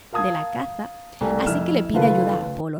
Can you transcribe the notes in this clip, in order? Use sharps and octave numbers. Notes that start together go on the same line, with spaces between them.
A#4 F5 A5 D#6 G#6
C2 A3 G#5
F2 E4 F6 E7
F#1 D#3 A3 F4 B4